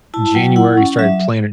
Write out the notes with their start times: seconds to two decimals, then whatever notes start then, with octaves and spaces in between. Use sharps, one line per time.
0.14 E4 A5
0.35 F#3 G5
0.56 E4 F#5
0.78 C#4
0.99 F#3 E5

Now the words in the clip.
January started playing.